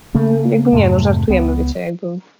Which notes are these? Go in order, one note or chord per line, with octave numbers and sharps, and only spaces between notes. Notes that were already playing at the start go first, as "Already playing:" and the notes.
C#3 A3 A#3
F2 G#2 C3 A3
C#2 B3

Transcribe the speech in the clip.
y, jakby nie, no żartujemy, wiecie, jakby